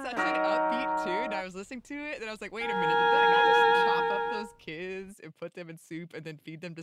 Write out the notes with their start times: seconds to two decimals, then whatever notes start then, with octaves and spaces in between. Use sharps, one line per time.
0.17 D#3 F#3 D#4 A#4
2.64 A#4 G#5